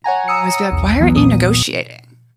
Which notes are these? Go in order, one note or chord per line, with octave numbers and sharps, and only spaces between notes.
C#5 F#5 G#5 A#5
A#5 D#6 E6 C#7
B1 E2
E3 F#3 B3
A#2 D#6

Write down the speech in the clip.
People would always be like, "Why aren't you negotiating?"